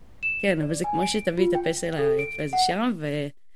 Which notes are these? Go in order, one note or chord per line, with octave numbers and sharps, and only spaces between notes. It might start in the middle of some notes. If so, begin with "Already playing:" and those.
E7
D5
G#5
D7
F4
G5
A4
D7
F#5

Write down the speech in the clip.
כן, אבל זה כמו שתביא את הפסל היפה הזה שם, ו...